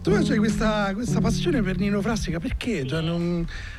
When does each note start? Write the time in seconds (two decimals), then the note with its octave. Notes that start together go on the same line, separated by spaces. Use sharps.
0.07 E3 G#3
1.08 D3 F#3